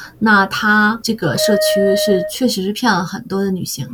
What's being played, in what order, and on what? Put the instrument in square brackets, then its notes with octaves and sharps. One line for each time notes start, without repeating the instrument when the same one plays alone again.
[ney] D#5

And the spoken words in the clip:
那他这个社区是确实是骗了很多的女性。